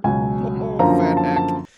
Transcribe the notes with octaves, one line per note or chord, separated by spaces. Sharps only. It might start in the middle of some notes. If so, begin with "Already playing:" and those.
C#2 B2 F#3 G#5
F#2 D3 F3 A#3 A#5
A5
A5